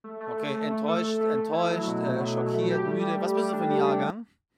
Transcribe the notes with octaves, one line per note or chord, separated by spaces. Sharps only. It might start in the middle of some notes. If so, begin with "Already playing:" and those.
A3
A3
A3
A3
A3
A4
A3
A3
A3
E4
F#3
B2
F#3
B2
F#3
A3
G4
G3
G3
G3
G3
D4
G3
D4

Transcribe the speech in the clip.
Okay, enttäuscht, enttäuscht, äh, schockiert, müde. Was bist du für ein Jahrgang?